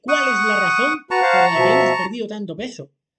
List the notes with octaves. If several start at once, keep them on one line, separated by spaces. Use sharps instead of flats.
F#5 C#6 D#6
F#4 B4 F#5 A5 A#5 C#6
C5 F5 F#5
B2 F3 E5